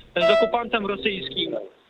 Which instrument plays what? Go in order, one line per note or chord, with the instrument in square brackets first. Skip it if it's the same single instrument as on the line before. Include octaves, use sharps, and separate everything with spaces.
[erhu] E5